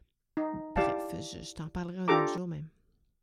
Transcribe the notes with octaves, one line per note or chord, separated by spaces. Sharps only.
D#4
E4 G4 D5 F5 A5
D4 F4 G4 A4 A#5 D6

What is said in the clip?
Bref, je, je t'en parlerai un autre jour, mais